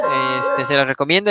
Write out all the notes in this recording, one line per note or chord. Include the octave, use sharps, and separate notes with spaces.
C#4 C5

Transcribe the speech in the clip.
Este, se la recomiendo.